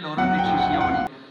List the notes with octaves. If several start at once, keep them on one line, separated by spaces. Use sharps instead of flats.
F#3 F#5
G5
A#1
F#5
A#1 F5
F#5